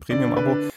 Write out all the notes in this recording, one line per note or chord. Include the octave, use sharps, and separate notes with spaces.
D3 D5
D3
B4
D4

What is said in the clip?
Premium-Abo.